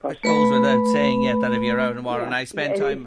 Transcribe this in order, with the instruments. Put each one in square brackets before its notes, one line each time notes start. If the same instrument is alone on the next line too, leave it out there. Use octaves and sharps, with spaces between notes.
[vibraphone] A3 B4 B5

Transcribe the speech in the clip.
But It goes without saying yet that if you're out in water, yeah, and I spend time.